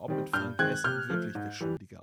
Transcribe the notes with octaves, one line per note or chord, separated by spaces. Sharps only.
D#3 G3 C4
G2 F6 G6
D#3 G#3 C4 F#6 G#6
C3 F6 G6
F3 A3
G#2
E3 G3